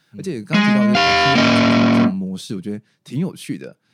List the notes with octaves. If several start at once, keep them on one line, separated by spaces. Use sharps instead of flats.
G#3
G4 F5
A#3 C#4 D#5